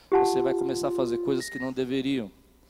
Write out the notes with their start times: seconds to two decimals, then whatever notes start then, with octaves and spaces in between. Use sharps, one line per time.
0.12 F4 G4 F#5 A5
1.40 A#6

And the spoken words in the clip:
você vai começar a fazer coisas que não deveriam.